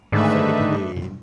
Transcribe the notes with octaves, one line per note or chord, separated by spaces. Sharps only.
G#2 D3 D#3 A3 B4 E5